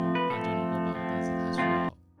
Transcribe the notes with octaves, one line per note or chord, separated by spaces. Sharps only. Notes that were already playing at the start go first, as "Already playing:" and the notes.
Already playing: F3 A3 C4
B4
F3 A3 C4 A4
F3 A3 C4
F3 A3 C4 F4